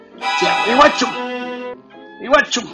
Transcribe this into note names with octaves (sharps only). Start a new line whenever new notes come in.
G5 G#5 B5 D#6 E6 F#6
B3